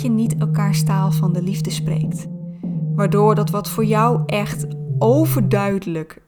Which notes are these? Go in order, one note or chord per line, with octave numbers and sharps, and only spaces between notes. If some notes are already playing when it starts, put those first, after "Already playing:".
Already playing: D3
D#3
D#3
D#3
F3
F3
D#3
F3
D3
D#3
D3
D3
C3